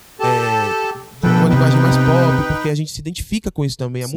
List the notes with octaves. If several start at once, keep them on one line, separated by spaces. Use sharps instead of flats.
G4 A4 A5
B2 F3 A4 B4 G5
C3 B3 D#4 B4 G5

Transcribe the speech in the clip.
É, uma linguagem mais pop, porque a gente se identifica com isso também, a Sim.